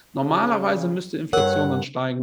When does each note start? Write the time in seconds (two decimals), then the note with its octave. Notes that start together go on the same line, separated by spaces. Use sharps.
0.17 C#3
1.33 G2 A#4 C#5 F#5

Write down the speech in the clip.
Normalerweise müsste Inflation dann steigen.